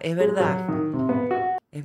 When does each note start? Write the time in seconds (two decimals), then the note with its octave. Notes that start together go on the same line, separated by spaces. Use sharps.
0.20 G#3
0.40 F#3
0.68 D#3
0.94 C3
1.09 B3
1.31 F#4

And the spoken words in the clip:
es verdad. Es